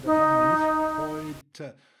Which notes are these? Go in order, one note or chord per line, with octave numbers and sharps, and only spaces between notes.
D#4